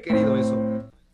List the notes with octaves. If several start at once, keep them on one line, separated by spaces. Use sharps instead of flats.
A2 C4